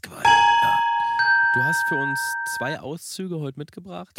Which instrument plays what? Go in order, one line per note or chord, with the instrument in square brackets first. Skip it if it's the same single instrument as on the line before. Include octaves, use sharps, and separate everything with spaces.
[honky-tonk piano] G#5 [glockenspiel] A#5 G#6 F#7
[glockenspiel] G6